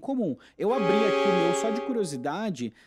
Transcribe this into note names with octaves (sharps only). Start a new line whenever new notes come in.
C#4 G4 G#4